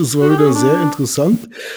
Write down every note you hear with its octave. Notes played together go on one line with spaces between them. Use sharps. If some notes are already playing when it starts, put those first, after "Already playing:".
F#4
G4
G#4
C#4
D4